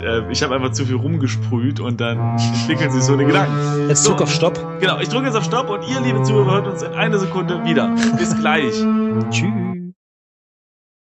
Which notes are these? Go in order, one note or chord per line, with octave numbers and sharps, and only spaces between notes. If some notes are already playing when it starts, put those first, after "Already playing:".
Already playing: F2
A2
A#2
C3
D3
D3
E3
D3
E3
C3
E3
E3
A#3
A3
A3
A#2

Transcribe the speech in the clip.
Äh, ich habe einfach zu viel rumgesprüht und dann entwickeln sich so eine Gedanken. jetzt So. drück auf Stopp. Genau, ich drücke jetzt auf Stopp und ihr, liebe Zuhörer, hört uns in einer Sekunde wieder. Bis gleich. Tschüss.